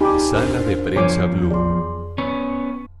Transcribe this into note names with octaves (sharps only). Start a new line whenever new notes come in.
D#4 G4 G#5 A5 B5 D6
D4 A#4 C5
E2 F3 C#5 G#5 D6
G#4 D5 C6
B3 C#4 C#6